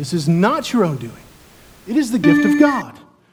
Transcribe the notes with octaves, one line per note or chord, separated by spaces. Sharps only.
D4
A#6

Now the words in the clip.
this is not your own doing, it is the gift of God,